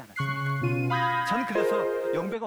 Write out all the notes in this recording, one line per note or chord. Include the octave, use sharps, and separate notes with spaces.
C#3 C#6 F#6 C7
B2 C#4 F4 D#7
F5 B5 D#6 G6 G#6 A#6
F4 G#4 A#4 C5 D#5